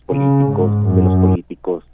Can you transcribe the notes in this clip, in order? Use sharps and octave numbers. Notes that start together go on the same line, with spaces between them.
C#3
G#2
F#2